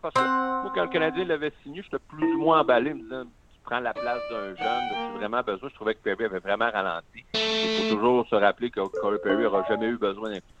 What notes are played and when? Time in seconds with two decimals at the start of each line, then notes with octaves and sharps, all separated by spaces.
0.16 C4 F#5
2.22 E4
3.96 D5
4.58 F#5 G5
4.96 A#3
7.35 A3
8.93 A4 C5
9.29 D4 C5 E5 C#6 F#6 F#7
9.54 E5 G#5 C#6
9.66 D5 G#5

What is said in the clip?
Parce que moi, quand le Canadien l'avait signé, j'étais plus ou moins emballé, me disant tu prends la place d'un jeune, as-tu vraiment besoin? Je trouvais que Perry avait vraiment ralenti. Il faut toujours se rappeler que Corey Perry n'aura jamais eu besoin d'un coup de